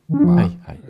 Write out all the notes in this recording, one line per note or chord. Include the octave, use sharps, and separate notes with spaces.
D#3
C#4
D4
F3